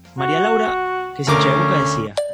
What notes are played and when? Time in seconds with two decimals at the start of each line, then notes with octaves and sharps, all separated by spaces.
0.19 F#4
1.27 D2 C#4 A#4 D6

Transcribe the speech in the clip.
María Laura, que es hincha de Boca, decía,